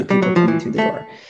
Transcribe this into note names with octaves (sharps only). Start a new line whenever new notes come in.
G3
F#3
F3
E3
A3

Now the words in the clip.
the people coming through the door.